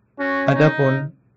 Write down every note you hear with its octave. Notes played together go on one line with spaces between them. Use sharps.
C#4 F#4
D#4